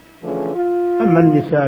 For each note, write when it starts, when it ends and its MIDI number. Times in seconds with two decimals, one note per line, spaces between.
0.24 0.54 50
0.24 0.54 52
0.24 0.54 53
0.24 0.54 57
0.24 0.54 61
0.24 0.54 68
0.55 1.45 65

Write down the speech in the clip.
أما النساء